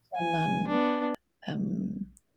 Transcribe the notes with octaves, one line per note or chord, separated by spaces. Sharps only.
G#5
B3 D4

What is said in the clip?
sondern ähm,